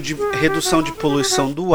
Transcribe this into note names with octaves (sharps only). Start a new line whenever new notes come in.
G#4
G4
G4
F#4
E4
A4
G4
G4
F#4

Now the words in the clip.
de redução de poluição do